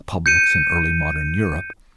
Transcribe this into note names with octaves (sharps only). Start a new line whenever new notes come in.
G6 C#7 D#7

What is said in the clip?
Publics in Early Modern Europe,